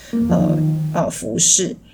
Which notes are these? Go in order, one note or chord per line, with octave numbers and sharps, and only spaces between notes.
A#3
E2
F3
D#3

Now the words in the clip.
呃呃服饰。